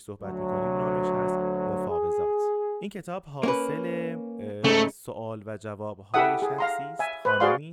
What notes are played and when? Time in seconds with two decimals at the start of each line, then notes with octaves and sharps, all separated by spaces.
0.22 D2 F#3
1.89 G#4
3.43 A#3 C#4 B4
4.64 C#3 A3 D#4
6.14 E4 G4 A4 E5 F#5 D#6
6.42 G#4
6.58 F5 A#5 C6
6.99 E5 G#5
7.25 B4 C5
7.40 F#4 G#4 D5 F5 C6